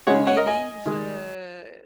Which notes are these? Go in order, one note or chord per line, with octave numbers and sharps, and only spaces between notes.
C#3 G#3 C#5 F#5
C#5 F#5
A#4 D#5
D#5 G#5
D#3 G#3